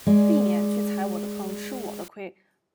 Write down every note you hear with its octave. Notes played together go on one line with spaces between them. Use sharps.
G#3 D5